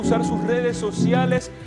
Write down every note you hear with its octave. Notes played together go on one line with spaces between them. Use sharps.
F2 D#3 F#3 C#4 G#4
F2 C#3 F3 C4 F4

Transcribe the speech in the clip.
usar sus redes sociales